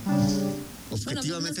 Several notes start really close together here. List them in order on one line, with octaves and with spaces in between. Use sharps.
G3 D4 C#3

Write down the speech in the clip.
Bueno, mismas Objetivamente.